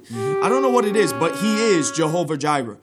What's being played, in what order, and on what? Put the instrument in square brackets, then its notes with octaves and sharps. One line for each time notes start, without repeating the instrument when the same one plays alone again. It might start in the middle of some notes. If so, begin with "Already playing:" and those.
[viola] G4
C#4